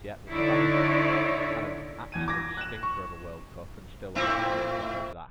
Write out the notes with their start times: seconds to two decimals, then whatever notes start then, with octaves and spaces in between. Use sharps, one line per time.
0.30 D3 D#4 E4 C#5 D5
2.12 E2 G#6 D#7
2.28 D6 G#6 A#6
2.57 F#6 A#6 E7
2.83 C#6
4.15 A2 C4 E4